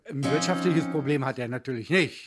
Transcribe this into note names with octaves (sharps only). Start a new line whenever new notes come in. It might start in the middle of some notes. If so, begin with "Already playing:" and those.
F3 C4 C#4 D#4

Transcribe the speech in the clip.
Ein wirtschaftliches Problem hat er natürlich nicht.